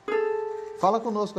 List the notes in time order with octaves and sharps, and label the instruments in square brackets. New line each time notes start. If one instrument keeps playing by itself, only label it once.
[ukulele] G#4 A4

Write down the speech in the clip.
Fala conosco